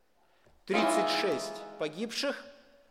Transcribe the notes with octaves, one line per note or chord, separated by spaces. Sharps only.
E3 G#3 D#4 F4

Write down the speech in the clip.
36 погибших,